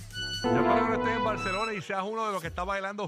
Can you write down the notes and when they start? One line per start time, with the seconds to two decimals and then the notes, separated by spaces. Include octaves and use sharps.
0.12 F#6
0.44 A#3 B3 E4 F4 A4
0.90 B4
1.36 E6